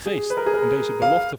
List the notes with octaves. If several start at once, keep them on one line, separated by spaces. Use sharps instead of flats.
G#4
B4
A#4
G#4
A#4
F5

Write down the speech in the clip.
Geest en deze belofte